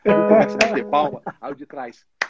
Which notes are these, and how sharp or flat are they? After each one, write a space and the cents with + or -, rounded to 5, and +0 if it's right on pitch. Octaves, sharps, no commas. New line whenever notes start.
G#3 +0 B4 +10 D#5 +0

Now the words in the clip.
Um começa a bater palma, aí o de trás,